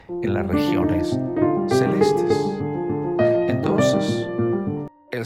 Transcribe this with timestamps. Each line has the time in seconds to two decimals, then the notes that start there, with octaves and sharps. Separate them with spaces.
0.09 F3
0.24 A#2
0.38 G3
0.53 D3 D4
0.67 F3
0.82 D3 D#4
0.97 F3
1.12 C3
1.26 F3
1.36 D#4
1.41 D3 F4
1.56 G3
1.71 C3 G4
1.85 D#3 G3
2.00 D3 G#4
2.15 F3
2.30 D3 G#4
2.45 G3
2.60 D3
2.75 F3
2.89 D3
3.04 F3
3.19 A#2 D#5
3.34 F3
3.48 C3
3.63 D#3 G3
3.78 C3 D5
3.93 D#3 G3
4.08 A#2
4.22 F3
4.38 A#2
4.53 G3
4.67 D3